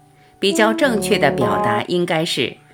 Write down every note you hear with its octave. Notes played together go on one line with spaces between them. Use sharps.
E4
D2 F#3
G#3